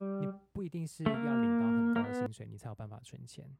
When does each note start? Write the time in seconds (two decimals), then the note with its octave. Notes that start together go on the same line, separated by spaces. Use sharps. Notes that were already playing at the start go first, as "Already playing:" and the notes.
Already playing: G3
1.06 A3
1.14 A#3
1.96 A#3
2.04 B3